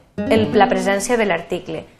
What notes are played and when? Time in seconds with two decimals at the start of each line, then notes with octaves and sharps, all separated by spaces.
0.18 G#3
0.26 C#4
0.35 G#2
0.44 D3
0.52 B3